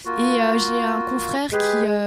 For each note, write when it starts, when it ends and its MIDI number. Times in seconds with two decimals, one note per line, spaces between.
0.05 1.35 58
0.05 1.35 65
0.05 1.35 66
1.53 1.96 56
1.53 1.84 67
1.53 1.84 68
1.53 1.84 71